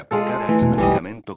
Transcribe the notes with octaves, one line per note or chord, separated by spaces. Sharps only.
G#3 F4 A4
E3 A3
E1 B2
B1 E3 G3 D#5